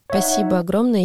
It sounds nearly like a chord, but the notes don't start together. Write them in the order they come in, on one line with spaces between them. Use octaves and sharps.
C#5 E5 F#5 D#4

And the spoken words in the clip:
Спасибо огромное.